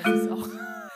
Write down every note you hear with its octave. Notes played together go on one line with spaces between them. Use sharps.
G#3 A3 F4 A4